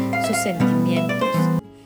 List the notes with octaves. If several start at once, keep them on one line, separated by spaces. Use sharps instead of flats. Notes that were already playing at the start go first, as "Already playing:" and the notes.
Already playing: A2 G3 C4
F5
E5
F5
B2 G3 B3
E5
D5
C5
E3 G3 B3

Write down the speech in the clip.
sus sentimientos,